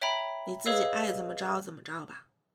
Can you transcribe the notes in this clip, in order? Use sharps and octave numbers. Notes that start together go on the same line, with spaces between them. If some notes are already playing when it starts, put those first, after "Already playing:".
C#5 E5 G5 A#5 B5
G#4 B4 C#5 D#5 F5 E6